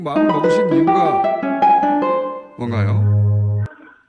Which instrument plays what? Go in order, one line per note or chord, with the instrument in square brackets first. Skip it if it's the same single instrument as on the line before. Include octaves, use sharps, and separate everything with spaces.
[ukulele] D#4
B5
B4
E4
G4
G4
E5
C#4
G#5
D4
C5
[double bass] G#2